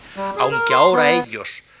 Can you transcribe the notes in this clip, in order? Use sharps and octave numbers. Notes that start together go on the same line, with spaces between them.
G3
G#4
A#4
C6
B3